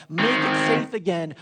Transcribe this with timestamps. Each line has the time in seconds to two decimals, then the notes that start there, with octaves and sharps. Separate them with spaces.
0.19 D#3 C4